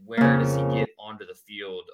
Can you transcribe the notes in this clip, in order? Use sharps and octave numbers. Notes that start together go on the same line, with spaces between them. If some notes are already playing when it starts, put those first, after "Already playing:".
F2 C#3 A#3